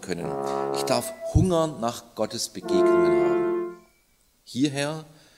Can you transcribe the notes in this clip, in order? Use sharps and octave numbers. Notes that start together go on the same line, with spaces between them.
C#2
E5
F3 F#3 A3 E4 F4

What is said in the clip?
können. Ich darf Hunger nach Gottes Begegnungen haben. Hierher